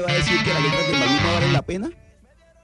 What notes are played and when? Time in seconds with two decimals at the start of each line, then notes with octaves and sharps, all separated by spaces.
0.09 D3
0.27 A3
0.46 D#3
0.73 C#5
0.93 C#4
1.06 G4
1.18 G2
1.40 C#3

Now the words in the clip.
va a decir que las letras de Maluma valen la pena?